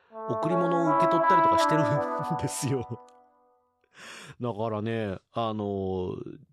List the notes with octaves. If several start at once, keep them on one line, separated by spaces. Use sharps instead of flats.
A3
C#4
E4
E4
D4
B3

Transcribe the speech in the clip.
贈り物を受け取ったりとかしてるんですよ。だからね、あの、